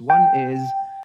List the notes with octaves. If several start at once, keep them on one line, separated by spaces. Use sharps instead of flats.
G5